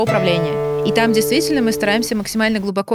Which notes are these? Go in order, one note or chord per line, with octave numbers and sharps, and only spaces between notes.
D3 E5